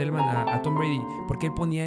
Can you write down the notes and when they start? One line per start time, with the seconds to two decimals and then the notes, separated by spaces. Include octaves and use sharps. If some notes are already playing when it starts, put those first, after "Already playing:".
Already playing: E3
0.12 C3
0.18 G#5 A#5
0.33 A3 A#5
0.47 G5 A5
0.54 C3
0.66 B5
0.76 D3 A#5 C6
0.98 D#2
1.18 F#3
1.40 D#2